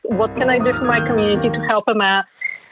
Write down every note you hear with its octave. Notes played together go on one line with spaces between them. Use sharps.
C2
C3 F3 A#3
D#2 D#6
F6
A#3 G#6
D#3
G6
D#2
D#3 A#3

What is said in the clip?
What can I do for my community to help them out?